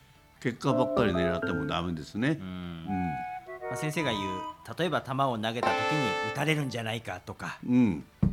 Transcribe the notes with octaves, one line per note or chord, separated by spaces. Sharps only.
D4 C5 E5
D2 G#3 G4 D5 D6
G#4 E5 D#6
G2 C4 A4 F6 G6
F#5 G#5
F#4 E5
F#4 A#4 D#5 F#5
D#4 B5
C4 D4 A4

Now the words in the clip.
結果ばっかり狙ってもダメですね。う。うん。ん、まあ、先生が言う例えば球を投げた時に打たれるんじゃないかとかうん、